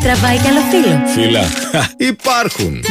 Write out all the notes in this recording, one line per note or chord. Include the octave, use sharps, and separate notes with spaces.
B3 C#4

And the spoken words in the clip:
Τραβάει κι άλλο φίλο. Φίλα, υπάρχουν.